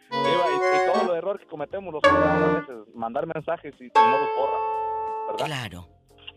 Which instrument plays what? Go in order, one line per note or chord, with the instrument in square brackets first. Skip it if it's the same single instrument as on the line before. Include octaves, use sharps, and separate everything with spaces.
[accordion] C#3 A#3 [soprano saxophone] B4
[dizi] C#5
[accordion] F#4 [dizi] C#6
[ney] C#5 [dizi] C6
[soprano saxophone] F#5
[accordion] A3 A#3 G4 [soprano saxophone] F#4 [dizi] C#6
[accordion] F2 D#3 [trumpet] D4 [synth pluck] C#5
[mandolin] A4 C5 C#5